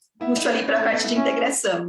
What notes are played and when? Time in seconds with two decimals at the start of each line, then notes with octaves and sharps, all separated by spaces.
0.21 B3 E4 E5
0.37 D#4 D#5
0.52 C#4 C#5
0.68 C#4 C#5
0.80 A3 A4
0.92 B3 B4
1.04 E4 E5
1.15 C#4 E4 E5
1.39 A4